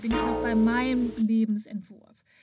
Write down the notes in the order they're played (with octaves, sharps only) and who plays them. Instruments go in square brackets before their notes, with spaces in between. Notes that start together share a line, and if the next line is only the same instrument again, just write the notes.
[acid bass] A#1 [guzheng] A3 D#4 F4